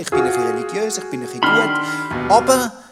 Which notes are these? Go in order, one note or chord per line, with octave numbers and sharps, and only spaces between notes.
F4 F#4 G#4
D#3 D4 D#4 B5 C6 F6
D#2 B2